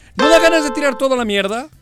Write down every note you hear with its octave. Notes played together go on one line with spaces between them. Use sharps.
A4 C5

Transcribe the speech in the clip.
¿No da ganas de tirar toda la mierda?